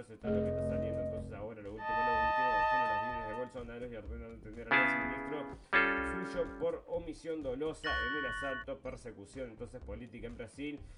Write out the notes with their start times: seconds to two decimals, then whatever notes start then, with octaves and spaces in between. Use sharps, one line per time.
0.24 F1 A3 G#4 D#5
1.82 D#5 A5
4.71 C#3 B3 E4 G#4 A5
5.73 G3 C#4 F4 A4
7.84 C#6 F#6 A6 A#6 F#7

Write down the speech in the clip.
Esto es lo que está saliendo. Entonces, ahora lo último, lo último, congela los bienes de Bolsonaro y ordenan detener al ex ministro suyo por omisión dolosa en el asalto, persecución entonces política en Brasil.